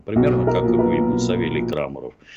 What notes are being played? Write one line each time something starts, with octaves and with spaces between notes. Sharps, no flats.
B1 F#4
A#4
A#2 F3
B4
B1
F3